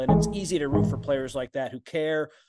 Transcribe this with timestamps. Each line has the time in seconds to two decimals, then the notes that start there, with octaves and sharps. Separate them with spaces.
0.08 A#1 A2 E3 G#3 A3
0.72 A#1 G#2 E3 G#3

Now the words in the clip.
And it's easy to root for players like that who care,